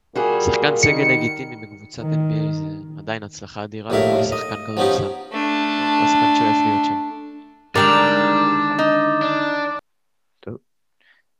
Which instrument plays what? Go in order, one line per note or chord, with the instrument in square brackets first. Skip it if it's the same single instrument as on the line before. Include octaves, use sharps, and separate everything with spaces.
[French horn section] A#2 A#4 [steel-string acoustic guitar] G3 F#4 G#4
[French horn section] D#3 [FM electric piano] C#7
[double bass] D#3
[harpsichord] A#1 D#2 A2 A#4 E5 F5
D#5
F3 B3 C#4 D#4 G4
[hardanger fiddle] A3 D4
[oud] D3 D#3 G#3 [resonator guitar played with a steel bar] G3 A#4 [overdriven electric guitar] D4 [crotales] D6 A6
[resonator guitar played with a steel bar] D#4
[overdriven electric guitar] D4